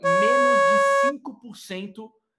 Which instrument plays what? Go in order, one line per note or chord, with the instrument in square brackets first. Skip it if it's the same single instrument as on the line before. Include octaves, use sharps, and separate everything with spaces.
[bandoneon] C#5